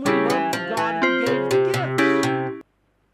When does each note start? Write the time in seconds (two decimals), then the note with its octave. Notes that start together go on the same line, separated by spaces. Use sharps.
0.05 C#3 G3 C#4 E4 G4
0.30 E3
0.53 F3
0.77 E3
1.02 C4 F4 C5
1.27 C#3
1.51 C3
1.74 C3
1.98 C#3 C#4 E4 G4
2.23 C3